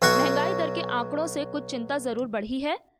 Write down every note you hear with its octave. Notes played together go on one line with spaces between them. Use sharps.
B1 F#3 F#4 C#6